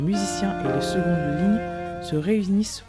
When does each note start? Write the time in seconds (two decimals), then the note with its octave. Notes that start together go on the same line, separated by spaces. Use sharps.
0.13 D2 F3 D4 F4
0.65 D#4 G4 G#4 C5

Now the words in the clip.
musiciens et les secondes lignes se réunissent